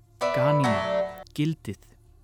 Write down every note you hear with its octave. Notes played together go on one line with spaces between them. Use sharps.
B3 B4 D5 E5
F#3 A3 D4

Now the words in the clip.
Ganima, Gildið,